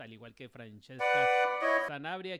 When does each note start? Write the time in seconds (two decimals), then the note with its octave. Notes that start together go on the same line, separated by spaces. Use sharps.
1.00 B4 D5 F#5
1.61 E4 C#5 D#5